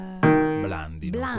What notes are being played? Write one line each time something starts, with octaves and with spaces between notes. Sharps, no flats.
D#3